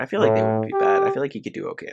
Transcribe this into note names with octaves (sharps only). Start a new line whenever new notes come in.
A2
G4